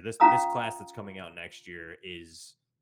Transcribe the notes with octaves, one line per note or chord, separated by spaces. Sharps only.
C#4 F4 F5 A#5 D#6 E6